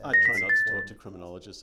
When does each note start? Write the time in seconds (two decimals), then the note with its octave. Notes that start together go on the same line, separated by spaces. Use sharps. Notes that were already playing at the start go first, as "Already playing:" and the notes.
0.14 A#6
0.25 B6
0.37 C7
0.49 A6